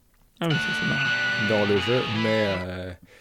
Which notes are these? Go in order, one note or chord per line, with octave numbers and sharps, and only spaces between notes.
A3 F#5 F#6
B2 G3
B2 G#4
E3 B5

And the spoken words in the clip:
Ah oui, ça c'est marrant. dans le jeu. Mais euh,